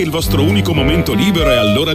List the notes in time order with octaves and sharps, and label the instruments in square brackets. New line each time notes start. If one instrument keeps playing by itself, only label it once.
[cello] G2
E2
G3
D#5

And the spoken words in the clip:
e il vostro unico momento libero è all'ora